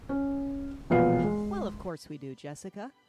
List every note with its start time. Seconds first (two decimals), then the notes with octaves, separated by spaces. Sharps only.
0.09 C#4
0.90 E1 A#2 F3 B3 F5 C7
1.24 G#3